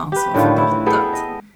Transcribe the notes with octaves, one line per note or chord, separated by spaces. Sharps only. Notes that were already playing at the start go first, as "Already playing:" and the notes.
G4 B4
A2 D3 D#3 F4
E4
E3
B3 G#4 A4 G5
D#5